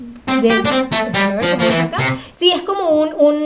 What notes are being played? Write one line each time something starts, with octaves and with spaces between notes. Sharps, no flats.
C4
G4
D4
C4
A3
G3
F3
F3
E3
C3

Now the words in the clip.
de, déjame ver cómo es acá. Sí, es como un,